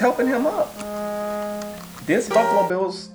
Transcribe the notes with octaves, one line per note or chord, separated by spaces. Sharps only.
D#3
G#3
C#4 G4 A#4